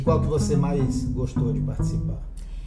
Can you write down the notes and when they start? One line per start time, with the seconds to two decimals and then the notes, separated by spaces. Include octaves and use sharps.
0.07 E2 C3 G3 A#3
0.37 E1 G#3
0.54 F3
0.79 G#1 C#2 B3 C4
1.36 G#1 D#2 D3 B3
1.79 G#1 D#3 E3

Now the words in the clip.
qual que você mais gostou de participar?